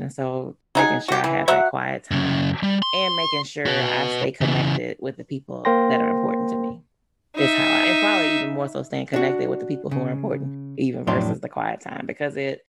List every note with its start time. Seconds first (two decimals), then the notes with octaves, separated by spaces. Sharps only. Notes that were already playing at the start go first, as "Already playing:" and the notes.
0.75 F#3 D#4 G#4
1.08 F#4 G4
1.24 E3
1.48 F#3 F#4 E5 F#5
2.11 F#2 C#3
2.63 G3
2.82 C6
3.67 F#4 B4
4.41 C#3 E3
5.65 A#3 A#4 C5 G5 C6 A#6
7.36 D#4 E5
9.13 D4 F#4
9.91 C#3
11.07 F2 A2 F#3 D4 C6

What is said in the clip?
And so making sure I have that quiet time and making sure I stay connected with the people that are important to me is how I, and probably even more so staying connected with the people who are important, even versus the quiet time, because it,